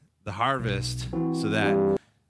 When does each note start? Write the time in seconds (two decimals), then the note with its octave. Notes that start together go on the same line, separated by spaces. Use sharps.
0.59 B1
1.13 E3 C4 F#4
1.61 G2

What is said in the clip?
the harvest so that